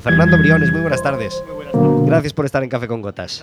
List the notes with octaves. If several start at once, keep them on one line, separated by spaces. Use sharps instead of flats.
F2 E3 G3 G#6
C5
B2 D3 F#3 A#3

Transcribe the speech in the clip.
Fernando Briones, muy buenas tardes. Muy buenas tardes. Gracias por estar en Café con Gotas.